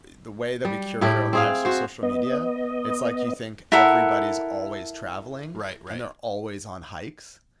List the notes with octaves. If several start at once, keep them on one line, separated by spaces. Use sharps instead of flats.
G3
A2 E4 G4
C4 G#4 F5
F#4 C5
B3 D#5
E4 A4 A#4 F#5